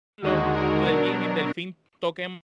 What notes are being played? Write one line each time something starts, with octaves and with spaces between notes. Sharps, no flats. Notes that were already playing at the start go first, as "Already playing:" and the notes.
D#2 D3 G#3 D#4 F#4
A#4
B2 F#3 D4 A#4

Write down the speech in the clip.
lo del gimmick del fin toque